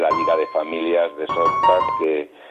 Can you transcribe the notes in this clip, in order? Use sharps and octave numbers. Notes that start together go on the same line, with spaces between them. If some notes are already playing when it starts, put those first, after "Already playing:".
C6
C#6
C#6
A#5
C6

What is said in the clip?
la Liga de Familias de Sostat que,